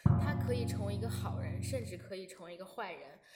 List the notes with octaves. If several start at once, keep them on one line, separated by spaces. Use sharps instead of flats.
F#2 A#2 C#3 F3